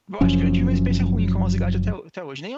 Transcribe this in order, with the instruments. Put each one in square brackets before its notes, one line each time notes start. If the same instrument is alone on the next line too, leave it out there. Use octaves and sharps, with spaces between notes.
[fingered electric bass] F#1 F#2 F3 C#4